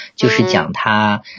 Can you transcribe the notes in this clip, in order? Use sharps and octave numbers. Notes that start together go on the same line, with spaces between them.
A3
F#3